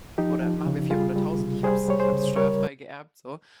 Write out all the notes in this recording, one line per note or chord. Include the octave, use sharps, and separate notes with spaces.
F3 D#4 G4
F3
C#3
G3 F4 G#4
G3
C3
G3 G#4 C5
G3 C#5
G#4 C5
C#3
G3 A#4 C#5